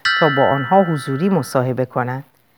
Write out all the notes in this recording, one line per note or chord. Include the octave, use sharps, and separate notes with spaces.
E6 F6 G6 A6 B6 F#7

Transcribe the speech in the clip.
تا با آنها حضوری مصاحبه کنند.